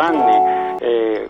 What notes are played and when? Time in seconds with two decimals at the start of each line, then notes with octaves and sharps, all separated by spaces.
0.07 F#3
0.13 A3
0.19 C#4